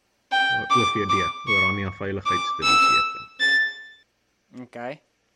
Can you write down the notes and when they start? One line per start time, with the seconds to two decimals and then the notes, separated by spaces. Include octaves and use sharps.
0.32 G5
0.70 D6
1.09 D6
1.47 C#6
2.25 D6
2.63 E6
3.40 A6